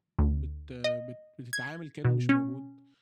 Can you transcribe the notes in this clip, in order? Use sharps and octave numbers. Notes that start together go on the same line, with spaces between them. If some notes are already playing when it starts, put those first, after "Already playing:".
D2
D#5
G#6
B2
C#4